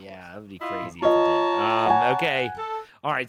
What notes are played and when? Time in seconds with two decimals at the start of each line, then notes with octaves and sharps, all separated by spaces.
0.61 E4 F4 D#5
1.02 F4 C#5 D#5 A5 A#5
1.86 F#5 G#5
2.56 A4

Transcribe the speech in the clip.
Yeah, horse. that would be crazy if it did. Um, okay, all right.